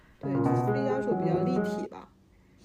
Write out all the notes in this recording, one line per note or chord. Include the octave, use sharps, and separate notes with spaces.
C#3
A#2
B2
G#3
G#3
F#3
E3
F#3
G#3